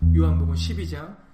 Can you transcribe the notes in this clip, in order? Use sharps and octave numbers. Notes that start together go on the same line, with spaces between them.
E2